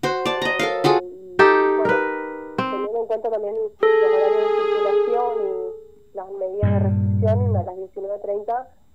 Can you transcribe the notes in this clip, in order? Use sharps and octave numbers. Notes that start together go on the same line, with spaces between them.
F#4 C5
D5 A5
D#5 A#5
A4 A#4 F5
F4 F#4 G#4 A4
D#4 G4 A4
A#4 B4
C4
G#4 A4
G2 A#2 G3